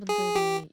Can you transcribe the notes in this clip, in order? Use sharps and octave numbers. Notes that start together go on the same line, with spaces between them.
G#4
G4